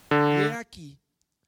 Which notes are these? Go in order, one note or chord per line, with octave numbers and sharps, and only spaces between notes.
D3